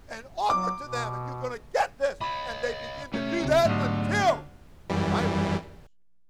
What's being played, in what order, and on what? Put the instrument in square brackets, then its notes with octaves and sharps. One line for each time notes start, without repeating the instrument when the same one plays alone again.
[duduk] F#3 [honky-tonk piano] D6
[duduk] B2
[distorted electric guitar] C#5 D#5 [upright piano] B5
[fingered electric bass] A3 [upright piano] C#4 [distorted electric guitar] G4 E5
[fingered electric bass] B1 C#3 C4
[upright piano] B1 D3 [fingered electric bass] G#2 F#3 [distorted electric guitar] A3
[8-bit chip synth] F#2 E3 G3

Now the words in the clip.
and offered to them. And you're going to get this. And they begin to do that until the Bible teaches